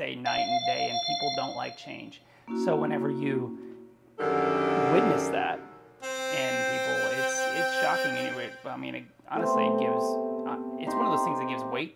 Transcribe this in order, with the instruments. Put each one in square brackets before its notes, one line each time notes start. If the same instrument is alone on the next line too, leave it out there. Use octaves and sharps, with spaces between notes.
[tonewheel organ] F5
[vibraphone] A#3 C#4 E4 F#4
[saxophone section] F#2 D3 D#3 G3 A4
[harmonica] C4 G5
[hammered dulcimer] C3 A3 B3 C4
D#4 G4 C6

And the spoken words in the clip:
a night and day, and people don't like change. So whenever you witness that in people, it's it's shocking. And it, I mean, it, honestly, it gives. Uh, it's one of those things that gives weight